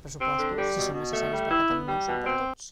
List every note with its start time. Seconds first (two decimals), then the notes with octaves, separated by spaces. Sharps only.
0.20 C4
0.38 D3
0.58 G3
0.76 B2
0.94 B2
1.13 A3
1.32 G3
1.51 E4
1.69 B3
1.88 G3
2.07 B2
2.26 C4